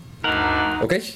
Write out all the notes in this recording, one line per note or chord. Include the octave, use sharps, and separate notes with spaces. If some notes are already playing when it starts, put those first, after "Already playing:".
D2 G2 D4 D#4 A#4 F#5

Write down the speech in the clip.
¿Ok?